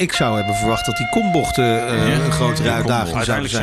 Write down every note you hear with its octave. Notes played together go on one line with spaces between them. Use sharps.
F5
D#3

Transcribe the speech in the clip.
Ik zou hebben verwacht dat die kombochten eh, Ja, een grotere uitdaging zouden Uiteindelijk zijn.